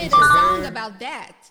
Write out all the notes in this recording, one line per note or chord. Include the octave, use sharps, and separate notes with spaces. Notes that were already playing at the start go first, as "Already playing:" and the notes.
D6
F#6
D6